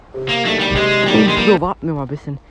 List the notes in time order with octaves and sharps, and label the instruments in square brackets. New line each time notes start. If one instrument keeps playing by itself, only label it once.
[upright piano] C3
[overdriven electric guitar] A#3
[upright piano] D#3 F#3 A#3 D4 [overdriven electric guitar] A3
[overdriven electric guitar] G3
[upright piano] C3 [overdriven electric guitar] G#3
[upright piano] D#3 F#3 A#3 D4 [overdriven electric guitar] G3
[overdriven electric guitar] G#3
[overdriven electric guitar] G3 [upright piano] A#3